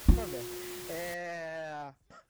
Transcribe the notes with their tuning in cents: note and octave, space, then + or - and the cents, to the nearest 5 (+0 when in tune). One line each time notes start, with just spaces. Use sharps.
F4 +45